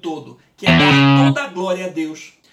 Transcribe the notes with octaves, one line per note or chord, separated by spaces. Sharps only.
E2
D3
C#3